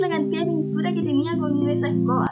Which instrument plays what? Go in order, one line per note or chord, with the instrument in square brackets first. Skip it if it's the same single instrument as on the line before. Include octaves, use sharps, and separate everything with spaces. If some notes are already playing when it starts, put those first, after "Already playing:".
Already playing: [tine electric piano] D3 G4
G#3 C4
D3
G#3 C4
A#2 F4
F3 G#3 C4
A#2 F4
F3 G#3 C4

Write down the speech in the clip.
la cantidad de pintura que tenía con esa escoba.